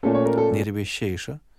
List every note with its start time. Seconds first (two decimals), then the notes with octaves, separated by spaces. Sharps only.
0.03 A#2 A3 C#4 A4
0.14 C#5
0.25 A#4
0.38 A4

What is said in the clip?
Nirvishesha,